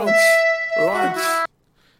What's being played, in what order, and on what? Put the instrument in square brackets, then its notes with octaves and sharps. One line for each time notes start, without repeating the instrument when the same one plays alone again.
[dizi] E5
E5
F#4
E4